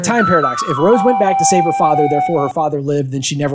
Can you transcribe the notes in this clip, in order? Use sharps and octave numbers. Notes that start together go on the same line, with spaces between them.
F#6
E6
D6
C#6
B5
G5
F#5